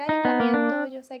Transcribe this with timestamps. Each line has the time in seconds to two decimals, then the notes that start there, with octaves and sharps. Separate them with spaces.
0.09 D#4
0.25 B3
0.40 A#3
0.54 D4